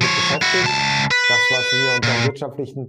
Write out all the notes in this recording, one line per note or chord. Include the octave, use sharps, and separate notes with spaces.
F3 C#5
E4 F#4
C#2 A5
B4
A#2